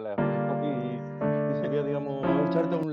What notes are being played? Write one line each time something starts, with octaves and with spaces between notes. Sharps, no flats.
D3 G3 A#3 D4 F4
D3 A3 D4
F3 C#4 E4